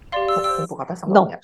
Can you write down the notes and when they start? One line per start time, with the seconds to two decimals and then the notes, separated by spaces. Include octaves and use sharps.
0.12 G4 D5 F5 C6
0.28 E6
0.44 C5 G5 E6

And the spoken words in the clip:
on ne pourra pas s'endormir.